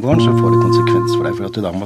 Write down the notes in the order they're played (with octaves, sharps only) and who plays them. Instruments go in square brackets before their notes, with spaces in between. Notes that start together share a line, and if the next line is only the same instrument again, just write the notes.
[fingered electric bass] A#2 [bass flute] F4